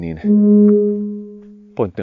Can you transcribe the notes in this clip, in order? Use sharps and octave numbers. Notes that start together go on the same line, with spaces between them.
G#3